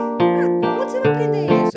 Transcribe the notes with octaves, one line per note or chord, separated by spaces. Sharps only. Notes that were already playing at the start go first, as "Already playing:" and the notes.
Already playing: A#3 D4 G4
F3
A#3 D4 G4
D3
F3 A3 C4